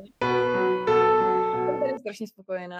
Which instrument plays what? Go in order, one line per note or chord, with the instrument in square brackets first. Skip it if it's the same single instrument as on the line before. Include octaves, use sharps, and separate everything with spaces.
[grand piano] B2 B4
F#3
B2 A4
F#3
B2